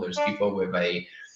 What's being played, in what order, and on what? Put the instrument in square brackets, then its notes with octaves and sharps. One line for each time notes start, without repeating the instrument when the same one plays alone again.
[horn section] D4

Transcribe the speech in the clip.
There's people with a